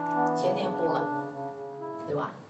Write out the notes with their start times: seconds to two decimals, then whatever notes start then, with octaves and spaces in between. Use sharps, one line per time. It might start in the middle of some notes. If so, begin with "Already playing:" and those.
Already playing: E3 D4
0.16 B3
0.40 C#3
0.62 D4
0.86 C#3
1.10 C#3
1.33 C#3
1.56 C#3
1.80 E4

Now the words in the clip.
前天播了，对吧？